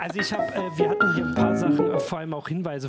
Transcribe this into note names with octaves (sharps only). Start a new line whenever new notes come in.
A#6
E5
B5
G#4
F6
E2
A1
D3
A4
C#5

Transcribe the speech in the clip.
Also ich habe, äh, wir hatten hier ein paar Sachen, äh, vor allem auch Hinweise